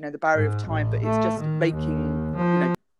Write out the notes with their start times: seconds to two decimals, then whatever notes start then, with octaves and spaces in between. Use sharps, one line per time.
0.35 G#2
0.67 A1
1.05 A3
1.40 D#3
1.74 D#2
2.35 F3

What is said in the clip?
know, the barrier of time. But it's just making, you know,